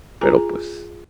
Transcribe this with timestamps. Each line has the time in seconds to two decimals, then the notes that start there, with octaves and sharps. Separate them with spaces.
0.21 F4 G#4 G#5 A#5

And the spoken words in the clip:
pero pues